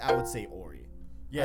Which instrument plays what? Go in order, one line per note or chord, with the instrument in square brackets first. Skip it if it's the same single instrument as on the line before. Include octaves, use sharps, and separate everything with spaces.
[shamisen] F4 A#4 G5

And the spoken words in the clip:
I would say Ori. Yeah,